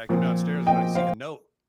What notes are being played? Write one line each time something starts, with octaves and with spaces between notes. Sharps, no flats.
A#2 F3 C4
A#2 F3 C4 D#5 G5
C5 F5